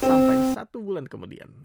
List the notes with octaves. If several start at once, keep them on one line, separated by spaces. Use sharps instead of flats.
C4